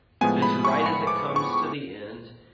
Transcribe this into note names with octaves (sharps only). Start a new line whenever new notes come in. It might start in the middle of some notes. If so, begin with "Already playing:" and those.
A2 F3 G#3 B3 G#5
B5
C#6
C#6
D6
C#6